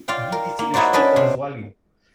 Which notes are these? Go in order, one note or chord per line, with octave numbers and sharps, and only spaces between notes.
F4 D5 F5 G5
A#4
A#3
D#4 E4 F#4 C5 D5
C#4 D4 B4 D5 D#5
C3 C5